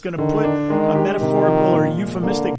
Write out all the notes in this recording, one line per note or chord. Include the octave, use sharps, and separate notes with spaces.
D3 D#3
D4
D#3 G#3
G4
C3 D#3
F3
A#2
G#3
D3 A#3